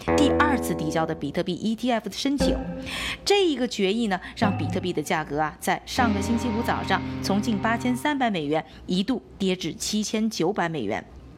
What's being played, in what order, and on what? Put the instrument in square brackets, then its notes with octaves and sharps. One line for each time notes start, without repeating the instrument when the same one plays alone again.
[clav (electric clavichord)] E2
[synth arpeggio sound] A1 F3 C4 C5
G#2 F3 B3 F#5 E7
[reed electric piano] F2 G#3 [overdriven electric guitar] C3 D#4 [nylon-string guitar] C4 D4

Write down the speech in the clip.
第二次递交的比特币 ETF 的申请。这一个决议呢，让比特币的价格啊，在上个星期五早上从近八千三百美元一度跌至七千九百美元。